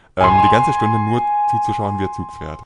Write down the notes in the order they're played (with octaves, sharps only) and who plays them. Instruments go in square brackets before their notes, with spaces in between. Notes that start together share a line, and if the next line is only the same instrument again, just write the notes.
[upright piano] G#5 C6